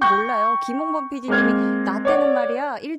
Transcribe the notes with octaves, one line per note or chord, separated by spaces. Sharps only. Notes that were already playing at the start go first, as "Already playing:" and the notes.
G5 C#6 G6 A#6
G#3 A#3 C4 F6 G#6
C#5 D5 F#5